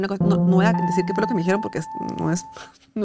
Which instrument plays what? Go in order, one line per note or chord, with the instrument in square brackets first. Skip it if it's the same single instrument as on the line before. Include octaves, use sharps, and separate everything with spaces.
[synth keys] F3
A5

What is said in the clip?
una cosa, no, voy a decir qué fue lo que me dijeron porque no, es, no